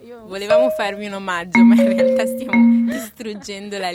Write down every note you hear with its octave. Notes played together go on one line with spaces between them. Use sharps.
D#5
A#3
C#5
C5
A#3